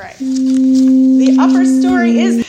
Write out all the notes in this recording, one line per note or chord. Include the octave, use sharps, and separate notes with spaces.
C4
A#3